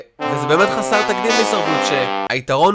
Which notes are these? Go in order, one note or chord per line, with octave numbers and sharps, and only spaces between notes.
D3 C4
C3 C4
B2 B3
G#2 B3
G2 C4